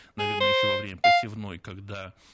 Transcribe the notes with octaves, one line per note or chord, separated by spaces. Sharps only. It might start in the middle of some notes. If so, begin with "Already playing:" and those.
G#4
C5
F5